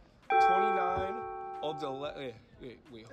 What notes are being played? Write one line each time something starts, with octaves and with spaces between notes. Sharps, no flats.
F#4 A4 G5